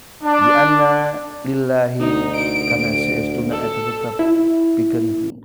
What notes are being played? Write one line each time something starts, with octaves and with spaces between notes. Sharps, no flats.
D4
D2 D#4
D7
A4
E4